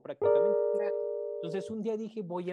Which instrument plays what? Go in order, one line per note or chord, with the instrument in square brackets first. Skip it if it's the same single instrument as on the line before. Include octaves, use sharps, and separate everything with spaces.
[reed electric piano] G#4 A#4 D5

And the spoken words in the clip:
prácticamente. Claro. Entonces un día dije, voy a